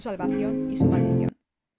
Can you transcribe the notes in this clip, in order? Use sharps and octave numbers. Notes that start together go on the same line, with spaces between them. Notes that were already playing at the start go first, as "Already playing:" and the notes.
D#3 G#3 C4
C2 C3 F3 A3 D4